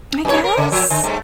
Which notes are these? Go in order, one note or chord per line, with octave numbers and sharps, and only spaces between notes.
F#2 A#2 C#5
A#4
C#3
F3
D3
G2 A3